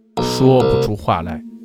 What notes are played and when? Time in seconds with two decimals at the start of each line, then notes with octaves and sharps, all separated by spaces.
0.17 B1
0.60 C2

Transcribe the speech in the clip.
说不出话来，